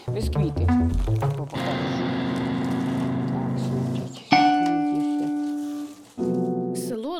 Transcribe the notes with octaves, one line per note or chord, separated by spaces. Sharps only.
B2
D2
D3
F2
B3
E2
F#1
A2
C#3
C3 F#3 A#3 C4 F4
D4 F#5
C3 F3 F#3 A3 B3